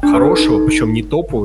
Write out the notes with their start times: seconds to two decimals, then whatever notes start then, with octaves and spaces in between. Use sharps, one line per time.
0.03 D4
0.14 B4
0.25 A4
0.36 D#4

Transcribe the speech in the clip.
хорошего, причем не топового,